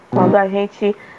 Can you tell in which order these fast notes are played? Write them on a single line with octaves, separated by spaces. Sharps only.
B2 G3 D#4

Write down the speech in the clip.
Quando a gente